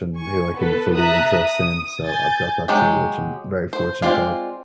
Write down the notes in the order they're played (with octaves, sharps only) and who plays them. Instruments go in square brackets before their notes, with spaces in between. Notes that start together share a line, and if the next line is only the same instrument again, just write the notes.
[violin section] G#5 C#6
B3 A4 B4
E5 A5 A#5 D#6 F#6
D#6
G#5 G6 A6
[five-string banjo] F#3 G#3 G4
C5
G#3 C4 F4 D5 F5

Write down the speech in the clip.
and who I can fully entrust in. So I've got that too, which I'm very fortunate have.